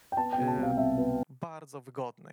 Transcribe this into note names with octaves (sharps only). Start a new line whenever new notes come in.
G5
B3 A5
G5
B2
A5
C2
F5
C2 E5
B3